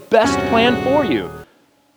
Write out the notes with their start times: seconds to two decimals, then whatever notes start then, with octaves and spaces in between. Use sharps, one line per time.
0.24 A#1 E2 G2 C3 C#4 F#4
0.63 D#1 G#4 F#6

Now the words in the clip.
best plan for you.